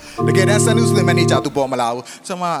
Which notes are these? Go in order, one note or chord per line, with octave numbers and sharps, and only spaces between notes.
A2 D3 A#3 F4 G4